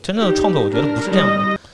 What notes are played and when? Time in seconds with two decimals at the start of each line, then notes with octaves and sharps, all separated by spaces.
0.19 D#4 G4
0.72 D4 A#4
1.09 G3 D#5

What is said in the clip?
真正的创作，我觉得不是这样的，